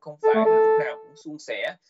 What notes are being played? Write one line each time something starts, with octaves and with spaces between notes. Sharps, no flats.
A4
A3
A4